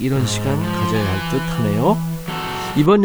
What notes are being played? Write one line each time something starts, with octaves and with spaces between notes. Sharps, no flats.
C2 G#2
F3
E3 G#5
F#3 A4